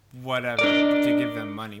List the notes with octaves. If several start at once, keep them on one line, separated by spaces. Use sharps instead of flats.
D4 A#4 D5 D#5